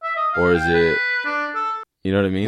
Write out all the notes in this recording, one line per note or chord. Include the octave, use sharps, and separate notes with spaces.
E5
D#5
F5
G5
B4
D4
A4